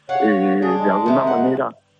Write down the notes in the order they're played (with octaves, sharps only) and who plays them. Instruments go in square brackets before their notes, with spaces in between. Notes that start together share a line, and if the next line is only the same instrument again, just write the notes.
[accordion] C#5 [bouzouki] F5 F#5
[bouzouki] D4 [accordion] G#4
[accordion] G#3
[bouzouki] D#3 E3
F#5